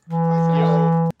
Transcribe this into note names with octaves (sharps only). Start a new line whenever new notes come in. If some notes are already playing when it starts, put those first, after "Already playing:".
E3